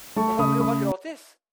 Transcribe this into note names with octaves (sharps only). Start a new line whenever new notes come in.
A3 A5 C#6
C#3 B5 D#6
A3 B5 D#6